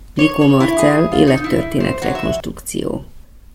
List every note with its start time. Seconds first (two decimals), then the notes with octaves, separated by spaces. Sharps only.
0.19 C#5
0.41 C#5
0.60 E4
0.79 G#4
1.12 F4
1.27 D#4
1.44 E4
1.80 C5
2.02 F#3
2.15 E5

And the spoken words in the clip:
Likó Marcell, élettörténet rekonstrukció.